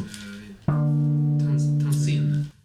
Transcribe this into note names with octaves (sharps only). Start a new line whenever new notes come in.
D3 A#3